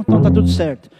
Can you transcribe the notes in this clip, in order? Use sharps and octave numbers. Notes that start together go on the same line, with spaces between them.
A2
E3
C#3
F2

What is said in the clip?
Então tá tudo certo.